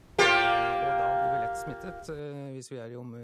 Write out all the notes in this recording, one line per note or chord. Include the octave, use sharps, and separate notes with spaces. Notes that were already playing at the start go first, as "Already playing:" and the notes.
A#3 F4 G4